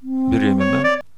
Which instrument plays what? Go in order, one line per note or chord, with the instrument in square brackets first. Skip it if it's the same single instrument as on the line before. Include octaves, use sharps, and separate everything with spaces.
[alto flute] C4
[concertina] C#5
D5